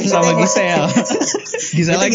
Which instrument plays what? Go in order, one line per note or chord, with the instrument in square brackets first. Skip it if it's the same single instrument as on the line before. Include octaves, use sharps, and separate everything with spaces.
[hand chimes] C5 C#5 D#5 B5 C#6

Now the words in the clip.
Sama yang Gisel. Gisel lagi.